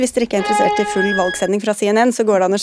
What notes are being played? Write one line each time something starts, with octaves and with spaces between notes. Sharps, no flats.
G#4
G#6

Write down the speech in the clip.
Hvis dere ikke er interessert i full valgsending fra CNN, så går det an å